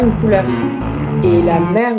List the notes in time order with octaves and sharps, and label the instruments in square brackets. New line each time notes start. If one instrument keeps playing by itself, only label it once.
[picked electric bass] G#1
D#1
B2
A#2
C#4
A1
D2
D2
G#2
G#1
F3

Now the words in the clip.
une couleur. Et la mère